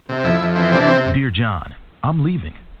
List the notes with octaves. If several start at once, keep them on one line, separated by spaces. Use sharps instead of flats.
C3
F2 E4
F2
E3 C4
C3 D4
C4